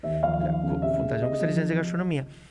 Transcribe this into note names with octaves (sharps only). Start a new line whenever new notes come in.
D#2 E5
F3 F5
D#2
C#3
C3 E5
G#3
C3 D#5
F3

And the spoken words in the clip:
la Fundación Costarricense de Gastronomía,